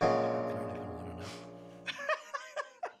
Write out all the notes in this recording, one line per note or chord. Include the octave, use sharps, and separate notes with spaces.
A#1 C#3 F#3 G#3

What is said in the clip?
I don't even want to know.